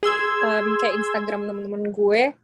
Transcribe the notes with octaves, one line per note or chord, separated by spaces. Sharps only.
G#4 C6 E6 G#6